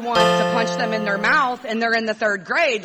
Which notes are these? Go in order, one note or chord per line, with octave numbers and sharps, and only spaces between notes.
F3 A3